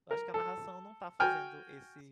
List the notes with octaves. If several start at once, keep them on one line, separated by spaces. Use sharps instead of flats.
A#4
A4
F#4 G5 G#5 F6